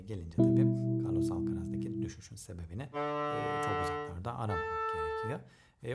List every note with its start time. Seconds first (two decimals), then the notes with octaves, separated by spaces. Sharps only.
0.38 B2 G3 E4
2.95 D3
4.50 A4